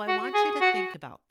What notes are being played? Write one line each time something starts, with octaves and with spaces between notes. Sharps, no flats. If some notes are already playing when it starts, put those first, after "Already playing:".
F#4
G#4
F#4